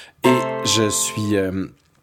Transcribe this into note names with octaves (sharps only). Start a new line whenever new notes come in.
C3 A3 A4 C5 A#5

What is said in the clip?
et je suis